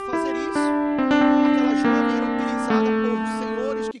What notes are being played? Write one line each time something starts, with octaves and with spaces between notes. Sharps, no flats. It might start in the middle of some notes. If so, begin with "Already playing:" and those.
Already playing: G4
E4
D4
C4
D4
C4
A#3
A3